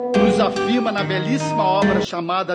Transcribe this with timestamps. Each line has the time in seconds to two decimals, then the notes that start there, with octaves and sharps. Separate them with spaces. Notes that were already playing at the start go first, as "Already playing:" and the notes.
Already playing: B3
0.14 G#3 G4
0.56 G4
0.98 D#3
1.40 D#4
1.82 G3 G#3